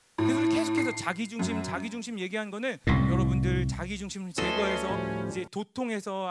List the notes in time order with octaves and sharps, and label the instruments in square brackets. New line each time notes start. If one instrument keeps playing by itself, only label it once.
[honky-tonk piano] A2
C7
F#2
[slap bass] C2 A2
[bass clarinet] D2 [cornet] C#4 [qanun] A4 [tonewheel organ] B4 D#5 C6
[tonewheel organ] A2 F3 G3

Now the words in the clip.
그래서 우리 계속해서 자기 중심, 자기 중심 얘기한 거는 여러분들 자기 중심을 제거해서 이제 도통해서